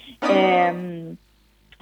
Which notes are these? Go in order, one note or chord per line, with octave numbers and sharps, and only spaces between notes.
B3 C#4 D#4 D5 D#6 B6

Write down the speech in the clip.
Ehm,